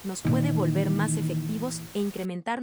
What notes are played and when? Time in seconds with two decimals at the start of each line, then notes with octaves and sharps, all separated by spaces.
0.25 A#2 D#3 E3